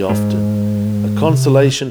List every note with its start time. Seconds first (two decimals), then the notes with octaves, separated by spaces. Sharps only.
0.09 G#2
1.29 C3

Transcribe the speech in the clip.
often, a consolation